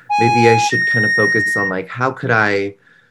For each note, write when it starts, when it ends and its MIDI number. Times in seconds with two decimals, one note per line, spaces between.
0.10 0.67 80
0.71 1.68 94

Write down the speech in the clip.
maybe I should kind of focus on like how could I